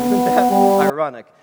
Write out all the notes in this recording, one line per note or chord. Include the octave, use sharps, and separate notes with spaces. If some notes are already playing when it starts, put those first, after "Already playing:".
Already playing: B3
G3